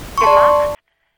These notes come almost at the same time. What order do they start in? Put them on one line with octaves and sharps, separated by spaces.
C#6 C6 A5 D5